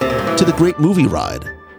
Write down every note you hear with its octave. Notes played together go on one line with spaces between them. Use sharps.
C3
A#2
G2
E3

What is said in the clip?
to the Great Movie Ride.